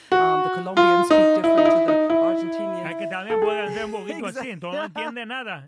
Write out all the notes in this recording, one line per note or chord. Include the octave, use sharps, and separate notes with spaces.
F#4
F4
D#4
E4
D#4
E4
D#4
E4
A4
G#4